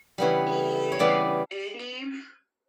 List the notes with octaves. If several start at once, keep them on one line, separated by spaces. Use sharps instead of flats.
C#3 E3 G3 B3 C#5
C#5
C#3 E3 G3 B3 D5